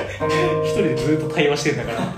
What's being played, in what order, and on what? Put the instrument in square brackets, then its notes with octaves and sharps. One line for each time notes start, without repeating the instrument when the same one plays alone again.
[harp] D#3 C4